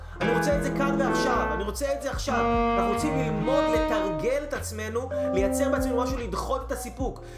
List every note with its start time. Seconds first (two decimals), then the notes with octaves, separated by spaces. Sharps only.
0.21 E3 F3 G#3 A#3
1.07 B1 A3
2.29 A#3
3.04 D#3
3.42 D#4
5.11 C4 D5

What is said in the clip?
אני רוצה את זה כאן ועכשיו, אני רוצה את זה עכשיו. אנחנו רוצים ללמוד, לתרגל את עצמנו, לייצר בעצמנו משהו, לדחות את הסיפוק.